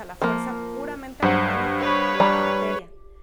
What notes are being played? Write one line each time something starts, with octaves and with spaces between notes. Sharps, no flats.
F3 A#3
G2 F#3 C5 F#5
B4 C#5
G3 D4 A#5